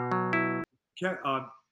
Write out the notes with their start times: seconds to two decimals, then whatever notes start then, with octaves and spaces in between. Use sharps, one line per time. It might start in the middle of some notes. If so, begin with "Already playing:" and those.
Already playing: B2
0.12 F#3
0.33 E4